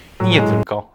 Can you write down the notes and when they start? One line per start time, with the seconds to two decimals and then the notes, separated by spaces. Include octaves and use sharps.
0.20 A2 F#3
0.38 G#3
0.47 A2